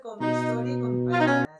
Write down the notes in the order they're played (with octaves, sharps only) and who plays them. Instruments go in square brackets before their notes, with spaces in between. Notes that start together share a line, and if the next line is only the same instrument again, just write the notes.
[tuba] B2 [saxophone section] D#4
[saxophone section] F4
D#4
C#4